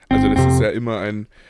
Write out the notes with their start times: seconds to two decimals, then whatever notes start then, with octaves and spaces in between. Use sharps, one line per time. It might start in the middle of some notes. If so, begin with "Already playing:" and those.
0.11 G1 C4
0.36 F2 C3 C4